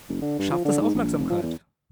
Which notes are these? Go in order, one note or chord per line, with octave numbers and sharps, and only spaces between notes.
F#1
D3
G2
F3
D3
G#2
A#1
F1
F3
E2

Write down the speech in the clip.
schafft das Aufmerksamkeit.